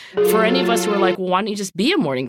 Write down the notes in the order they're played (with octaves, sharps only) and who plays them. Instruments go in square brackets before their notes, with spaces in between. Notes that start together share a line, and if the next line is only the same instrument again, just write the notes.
[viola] F#3 [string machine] F4 A4 [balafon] G#4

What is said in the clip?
for any of us who are like, well, why don't you just be a morning